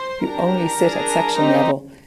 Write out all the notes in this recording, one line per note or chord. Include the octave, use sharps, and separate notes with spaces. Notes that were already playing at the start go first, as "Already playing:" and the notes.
Already playing: C5 C6
D4 G4 A#4 A#5
D4 G#4
C4 D#4 G4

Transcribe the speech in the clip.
you only sit at section level